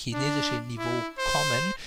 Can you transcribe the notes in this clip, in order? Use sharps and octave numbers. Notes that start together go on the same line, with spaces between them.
D4
E4
C5